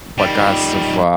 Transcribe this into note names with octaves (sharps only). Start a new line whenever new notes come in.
D#3 G3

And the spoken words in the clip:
показ в